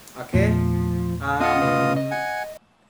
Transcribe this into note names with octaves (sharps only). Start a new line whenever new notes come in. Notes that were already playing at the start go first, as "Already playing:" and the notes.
E2 A#2 F3 A3
C4 F4 D#5 F#5
A2 C3 B4
D#5
F#5 G#5